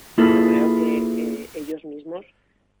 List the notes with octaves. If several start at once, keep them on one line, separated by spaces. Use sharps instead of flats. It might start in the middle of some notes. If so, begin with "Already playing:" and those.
A#3 E4 F4 G#4 A4 B4